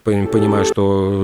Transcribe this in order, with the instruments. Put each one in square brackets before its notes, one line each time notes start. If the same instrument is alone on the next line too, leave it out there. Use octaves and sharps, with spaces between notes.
[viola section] E3 A3 C#4 G4 A4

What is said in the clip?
понимаю, что